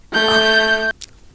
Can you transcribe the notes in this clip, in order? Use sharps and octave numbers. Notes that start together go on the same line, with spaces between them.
A3 G6